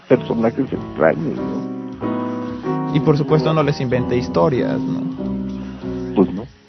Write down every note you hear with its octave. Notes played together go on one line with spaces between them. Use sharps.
F#2 D#3 A3
A1 A2 F#3
B2 G3 C4 D#4 F#4
A2 F#3 B3 D#4
D#3 F#3 C4 F#4
D#2 D#3 F#3
F#1 E2 C3 F#3 B3
C3 D#3 F#3 C4
C2 B2 G3 C4 D#4
B1 B2 F#3 C4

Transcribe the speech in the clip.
personajes extraños, ¿no? Y por supuesto no les inventé historias, ¿no? Pues no,